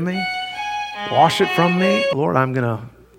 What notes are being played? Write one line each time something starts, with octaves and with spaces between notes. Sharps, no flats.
F#5
G#5
G#3
F#4
C#5